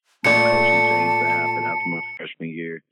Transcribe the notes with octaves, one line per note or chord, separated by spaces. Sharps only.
A#2 A3 D5 A5 C#7